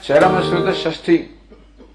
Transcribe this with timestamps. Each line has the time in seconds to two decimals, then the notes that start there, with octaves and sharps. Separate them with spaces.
0.21 D#2 D#3 D#4 G4 A4